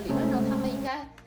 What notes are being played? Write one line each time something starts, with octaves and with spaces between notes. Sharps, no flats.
C3 G#3 A3 C4 C#4